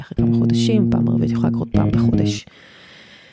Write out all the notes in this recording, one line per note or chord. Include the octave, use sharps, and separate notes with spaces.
A#2
G#2
A#2
G#2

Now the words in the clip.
אחרי כמה חודשים, פעם הרביעית יכולה לקרות פעם בחודש.